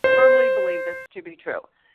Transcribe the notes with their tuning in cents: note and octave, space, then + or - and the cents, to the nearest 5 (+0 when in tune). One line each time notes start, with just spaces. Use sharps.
C5 +0